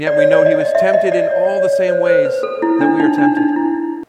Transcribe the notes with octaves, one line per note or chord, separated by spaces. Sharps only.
D5
C#5
D5
D#5
D#5
E5
D#5
D5
C#5
D5
C#5
C#5
C5
C5
B4
A4
E4
D4
D#4
D4
D#4
E4